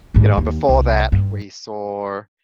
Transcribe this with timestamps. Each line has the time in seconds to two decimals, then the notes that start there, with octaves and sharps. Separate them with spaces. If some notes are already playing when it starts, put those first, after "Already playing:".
0.14 D#2 G#2
0.37 D#2 D#3
0.69 C2
1.12 G2